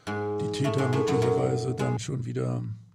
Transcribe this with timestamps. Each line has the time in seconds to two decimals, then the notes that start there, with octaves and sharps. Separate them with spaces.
0.07 G#2 G#3
0.64 A2 A3
0.78 G#2 G#3
0.93 A2 A3
1.08 F#2 F#3
1.22 F#2 F#3
1.79 G#3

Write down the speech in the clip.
die Täter möglicherweise dann schon wieder